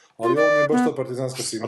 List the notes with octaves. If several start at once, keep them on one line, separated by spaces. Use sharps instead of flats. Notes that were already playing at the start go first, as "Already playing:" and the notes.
F4
D5
B3